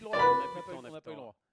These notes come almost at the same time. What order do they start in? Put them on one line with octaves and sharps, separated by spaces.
D5 A#4 B5 B4